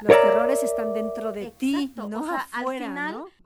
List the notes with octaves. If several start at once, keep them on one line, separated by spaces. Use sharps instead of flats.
A#4 C#5 D5 E5 A#5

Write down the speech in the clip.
Los O sea, terrores están dentro de ti, no o sea, afuera, al final,